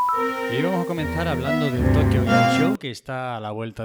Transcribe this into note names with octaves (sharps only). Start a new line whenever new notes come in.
C4 A#4
E2 A#4
B3 E5
D2 G2 C3
B2 G#3 A#3 C4 F5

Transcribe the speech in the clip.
Y hoy vamos a comenzar hablando del Tokyo Game Show que está a la vuelta